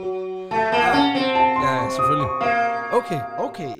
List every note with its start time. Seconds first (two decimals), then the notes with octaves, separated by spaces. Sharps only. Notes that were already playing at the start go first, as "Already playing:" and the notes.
Already playing: F#3
0.51 A3 A5
0.72 A#3 A5
0.84 F#5
0.93 C#4 A5
1.15 C4
1.35 A5
1.56 C6
1.78 C#6
1.99 D#6
2.20 C#6
2.41 A#3 F5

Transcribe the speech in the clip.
Ah, ja, ja, selvfølgelig. Okay, Okay, ja.